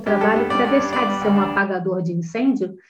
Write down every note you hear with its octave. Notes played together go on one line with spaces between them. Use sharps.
G2 G4
G2 A4
B3
G3 D5
G2 D5
G2
B3 D5
G3
D2
D4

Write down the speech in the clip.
trabalho para deixar de ser um apagador de incêndio